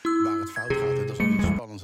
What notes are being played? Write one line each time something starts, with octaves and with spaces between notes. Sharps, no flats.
E4 E6
G#6
C3 G#4
G3 A3 C#7
E2 G#3